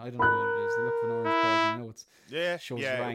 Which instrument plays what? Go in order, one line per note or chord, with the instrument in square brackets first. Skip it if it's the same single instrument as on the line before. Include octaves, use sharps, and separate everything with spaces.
[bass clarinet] A#4 [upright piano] B5 F#6
[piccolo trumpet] E4